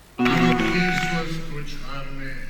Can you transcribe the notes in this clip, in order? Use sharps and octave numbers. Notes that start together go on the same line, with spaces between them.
B2 F#4
C3
B2
A2 F#5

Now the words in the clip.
No quiso escucharme,